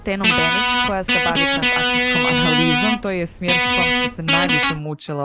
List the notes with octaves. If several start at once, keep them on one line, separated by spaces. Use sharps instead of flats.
A3
B3
B3
C#4
B3
B3
C#4
B3
C#4